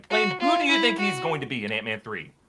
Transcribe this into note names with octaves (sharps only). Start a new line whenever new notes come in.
F#4
F4
E4
F#4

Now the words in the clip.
playing. Who do you think he's going to be in Ant Man Three?